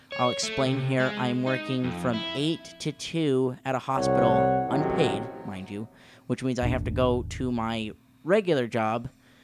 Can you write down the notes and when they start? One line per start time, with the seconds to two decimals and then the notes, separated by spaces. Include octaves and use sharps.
0.12 C#5
0.43 A3
0.66 C3
1.00 G#3
1.47 D#4
1.84 F2
2.14 E4
3.96 C2 C#5 F#5
4.69 A1 A2 C3 D#3 F#3
6.62 D#1 G#1 A#2 D4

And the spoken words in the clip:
I'll explain here. I'm working from 8 to 2 at a hospital, unpaid, mind you, which means I have to go to my regular job